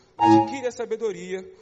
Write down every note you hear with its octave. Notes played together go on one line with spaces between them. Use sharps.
A2 G#5 A#5